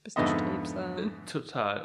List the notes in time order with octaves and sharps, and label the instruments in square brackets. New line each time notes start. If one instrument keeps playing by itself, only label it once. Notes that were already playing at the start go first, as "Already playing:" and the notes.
[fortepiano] F2 G#2 D3 B3 D#5 E5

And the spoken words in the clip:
Bist du strebsam? Äh, total.